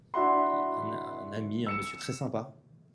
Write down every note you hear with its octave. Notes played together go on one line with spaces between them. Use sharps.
D4 E4 F#4 E5 F#5 C6
E6 C#7 E7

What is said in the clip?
un, un ami, un monsieur très sympa,